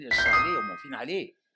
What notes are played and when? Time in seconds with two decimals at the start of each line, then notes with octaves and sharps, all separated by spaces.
0.11 B6
0.18 G6
0.26 C7
0.33 D#6